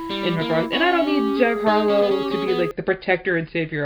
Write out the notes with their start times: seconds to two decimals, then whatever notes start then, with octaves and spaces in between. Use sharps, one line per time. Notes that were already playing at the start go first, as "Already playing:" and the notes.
Already playing: E4
0.10 G3
0.41 A#3
0.73 C#4
1.05 G4
1.36 G#4
1.68 D#4
1.89 C#4
2.02 B3
2.11 C#4
2.24 G4
2.31 C#4 G#4
2.48 B3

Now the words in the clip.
in regards and I don't need Jack Harlow to be like the protector and savior